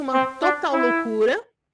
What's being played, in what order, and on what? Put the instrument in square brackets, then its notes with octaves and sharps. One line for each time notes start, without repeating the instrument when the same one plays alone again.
[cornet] C4
D4
E4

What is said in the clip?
uma total loucura.